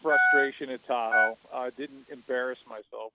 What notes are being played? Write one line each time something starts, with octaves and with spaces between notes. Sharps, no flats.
F#5
F#5